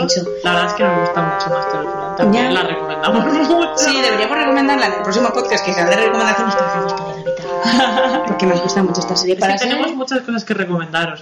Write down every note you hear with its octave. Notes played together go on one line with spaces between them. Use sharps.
C5
G#4
G#3 F4
F5
F3 C5
G#4
G3 F4
F5
G3 C5
G#4
G3 F4
F5
F3 C5
G#4
D#3 G4
G4
F5
C5
G4
G4
F5
C5
C4 G4
G4
A#3 F5
C5
G#3 G4
G4
F5
C5
G3 G4
A#5
D#5
C5
G4
A#5
D#5
C5
G4
A#5
D#5
C5
F3 G4
A#5
D#5
C5
D#4
G5
C5
G4
A#2 D#4
G5